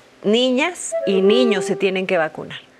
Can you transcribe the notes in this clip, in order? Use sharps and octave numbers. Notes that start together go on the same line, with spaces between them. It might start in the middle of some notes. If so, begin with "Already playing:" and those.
E5
C#5
A4
G4